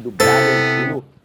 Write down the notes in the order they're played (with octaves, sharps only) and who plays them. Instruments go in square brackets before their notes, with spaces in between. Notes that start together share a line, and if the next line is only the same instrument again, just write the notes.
[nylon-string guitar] C3 E4 C5 [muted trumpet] B3 [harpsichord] A4